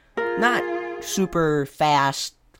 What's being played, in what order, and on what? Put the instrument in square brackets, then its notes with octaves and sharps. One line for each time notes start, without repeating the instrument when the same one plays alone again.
[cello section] F4 G#4 [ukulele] A#4